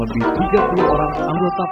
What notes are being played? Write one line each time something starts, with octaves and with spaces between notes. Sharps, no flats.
D#4 E4 F#4 G4 A#4 D5
D3 A3 B3 F#4 C5
D#3 G3 B3 D#4 A4 C5
D#3 C4 F4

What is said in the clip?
lebih 30 orang anggota